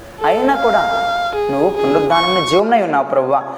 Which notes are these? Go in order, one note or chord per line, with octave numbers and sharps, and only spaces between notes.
A4
F5
G#4
G#4
C#6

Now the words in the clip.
అయినా కూడా నువ్వు పునరుద్ధానంలో జీవనై ఉన్నావు ప్రభు